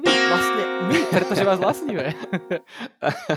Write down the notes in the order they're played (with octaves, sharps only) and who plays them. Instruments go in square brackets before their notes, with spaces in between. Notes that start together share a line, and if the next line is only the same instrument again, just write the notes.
[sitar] A#3 C4 F#4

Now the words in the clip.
vy. Vlastne my, pretože vás vlastníme.